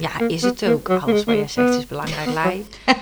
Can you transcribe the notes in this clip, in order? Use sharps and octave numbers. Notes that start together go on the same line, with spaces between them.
A#3
B3
A#3
F#3
A#3
G#3
A#3
G#3
B3
B3
F#3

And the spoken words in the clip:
Ja, is het ook. Alles wat jij zegt is belangrijk, Lai.